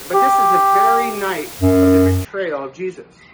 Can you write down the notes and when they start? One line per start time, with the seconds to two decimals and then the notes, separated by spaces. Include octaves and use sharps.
0.14 G4
1.62 F#2